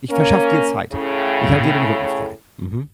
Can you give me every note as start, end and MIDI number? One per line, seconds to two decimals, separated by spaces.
0.10 0.78 58
0.10 0.78 61
0.10 0.78 70
0.92 2.31 45
0.92 2.31 49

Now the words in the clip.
ich verschaffe dir Zeit. Ich halte dir den Rücken frei. Mhm.